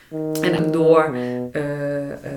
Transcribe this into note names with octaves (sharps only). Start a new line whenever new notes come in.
D#3
D#3
B2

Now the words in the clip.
en door uh, uh,